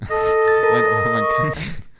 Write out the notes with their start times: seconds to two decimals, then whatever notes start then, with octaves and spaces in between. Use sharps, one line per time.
0.09 A4 D#5
0.48 A6
0.63 A#4
1.21 C#6